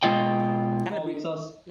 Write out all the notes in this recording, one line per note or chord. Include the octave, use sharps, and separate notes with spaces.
B2 G#3 F4 D#5 G5